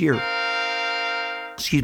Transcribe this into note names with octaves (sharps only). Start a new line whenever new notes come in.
C4 D#4 A#4 F5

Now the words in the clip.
year, excuse